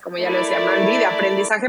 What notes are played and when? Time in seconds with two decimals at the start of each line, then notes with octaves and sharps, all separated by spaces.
0.20 A3 E4 A#4 D5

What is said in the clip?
como ya lo decía Mandy, de aprendizaje